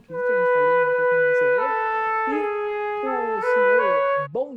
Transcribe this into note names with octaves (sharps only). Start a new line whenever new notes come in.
B4
B4
A4
G#4
A4
B4
C#5